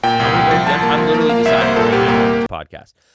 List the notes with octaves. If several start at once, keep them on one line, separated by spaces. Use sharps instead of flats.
A#2 G5
C2
F3
F3
C2 A5
A#3
F3
A#3
A#3 F5
C2 E5
A#3 C5
A#2 A4
C2 G4
A#3